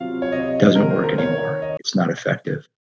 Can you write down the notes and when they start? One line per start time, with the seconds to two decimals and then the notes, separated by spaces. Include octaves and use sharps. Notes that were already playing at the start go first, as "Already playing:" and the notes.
Already playing: C3 F#3 C4 F4 F5
0.22 C#5
0.32 C3 D#5
0.75 D#3 A#3 A#4
0.90 C5
1.04 A#4
1.18 D#3 C#5
1.62 D#5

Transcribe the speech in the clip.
doesn't work anymore. It's not effective.